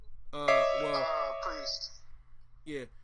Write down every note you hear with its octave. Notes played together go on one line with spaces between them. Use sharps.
C#5 D#5 E5 D6 B6 C7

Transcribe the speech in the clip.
uh, well, Uh, Priest. yeah,